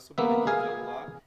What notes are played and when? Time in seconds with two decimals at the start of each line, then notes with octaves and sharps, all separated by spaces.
0.18 A#3 B3 E5
0.47 G#4 F5 G#5